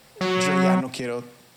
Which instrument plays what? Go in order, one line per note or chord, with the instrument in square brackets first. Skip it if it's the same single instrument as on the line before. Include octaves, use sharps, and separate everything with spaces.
[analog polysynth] F#3